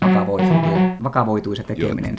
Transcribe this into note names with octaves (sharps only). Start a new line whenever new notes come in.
F#3
F#3
E3
E3
F#3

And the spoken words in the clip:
vakavoituu, vakavoituu se tekeminen Joo.